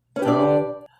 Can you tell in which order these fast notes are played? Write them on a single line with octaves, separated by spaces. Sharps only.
C#4 B4 G4 D4 D5